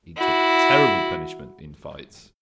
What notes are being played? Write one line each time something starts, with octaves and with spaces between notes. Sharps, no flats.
E4 F#4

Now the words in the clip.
He took terrible punishment in fights.